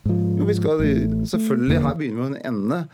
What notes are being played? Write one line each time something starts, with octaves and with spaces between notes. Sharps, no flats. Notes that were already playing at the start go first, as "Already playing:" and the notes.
G#2 F3
A1 A3
A3
F1 E2 D3 A#3